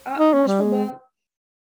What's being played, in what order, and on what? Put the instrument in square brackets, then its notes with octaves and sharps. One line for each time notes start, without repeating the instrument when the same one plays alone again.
[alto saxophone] D#4
C#4
G3
G#3